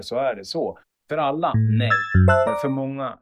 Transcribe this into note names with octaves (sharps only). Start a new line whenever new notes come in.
A2
E6 G#6 A6
F#2
C5 E5 A5 E6 F#6
D5 A#5